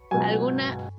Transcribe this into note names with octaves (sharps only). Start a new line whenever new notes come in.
C#2 B2 F#3 G#5